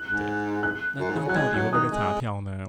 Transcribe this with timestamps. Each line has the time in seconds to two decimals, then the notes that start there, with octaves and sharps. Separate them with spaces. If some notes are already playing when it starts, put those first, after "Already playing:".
Already playing: F#6
0.09 G#2
0.63 F#6
1.00 F#2
1.09 G#2
1.18 C#3
1.27 F#3 F#6
1.36 G#3 G#6
1.54 F#3 F#6
1.72 D#3 D#6
1.91 G#3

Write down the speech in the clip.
对，那那到底会不会被查票呢？